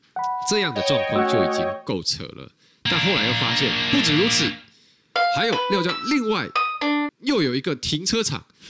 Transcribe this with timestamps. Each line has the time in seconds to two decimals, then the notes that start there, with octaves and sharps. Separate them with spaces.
0.16 F#5 B5
0.75 C#5 D#5 G5
1.16 A3 C#4 F#4 F#5 E6
2.86 A#3 D4
5.16 F5
5.52 B4
5.89 E6
6.56 D#6
6.81 D4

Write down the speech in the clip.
这样的状况就已经够扯了。但后来又发现不止如此，还有廖家另外又有一个停车场，